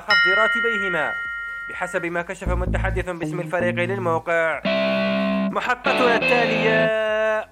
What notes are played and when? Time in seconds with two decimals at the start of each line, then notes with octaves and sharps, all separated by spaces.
0.10 F6 A#6 C7 F#7
2.46 A#1
2.67 A1
3.23 D#3
3.60 A#2
4.65 G3 E5
5.86 G2 D4 F#4 A4 E5
6.21 E2 C5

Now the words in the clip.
خفض راتبيهما بحسب ما كشف متحدث باسم الفريق للموقع. محطتنا التالية